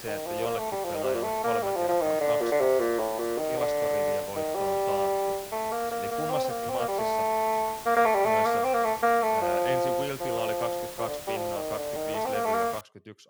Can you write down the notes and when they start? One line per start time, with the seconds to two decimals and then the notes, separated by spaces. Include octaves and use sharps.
0.07 D#3
0.26 F3
0.46 A#3
0.58 A3
0.71 G3
0.85 F3
0.94 D#3
1.04 C3
1.14 A#2
1.23 A3
1.44 A#3
1.63 G3
1.76 F3
1.88 F3
2.01 D#3
2.21 D3
2.41 A#2
2.52 D3
2.60 C3
2.80 A#2
2.99 A2
3.19 A#2
3.38 D#3
3.57 D3
4.36 D#3
4.55 G3
5.52 A3
5.72 A#3
5.91 A#3
6.11 A#3
6.30 C4
6.44 C4
6.49 A#3
6.69 C4
6.79 A#3
6.88 G3
6.99 A3
7.86 A#3
7.96 A#3
8.05 A3
8.15 G3
8.26 A3
8.45 A#3
8.64 C4
8.74 A#3
8.84 A3
9.03 A#3
9.22 A3
9.42 F3
10.20 F3
10.98 F3
11.07 D3
11.27 G3
11.37 F3
11.56 D#3
11.76 D3
11.96 D#3
12.15 A3
12.25 C4
12.34 A#3
12.45 A3
12.53 A#3